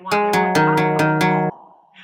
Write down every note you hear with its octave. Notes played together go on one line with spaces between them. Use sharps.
G#3
F#3
D#3
F#3
D#3
F#3